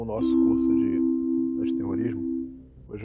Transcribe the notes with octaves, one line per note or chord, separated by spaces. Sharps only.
C4 E4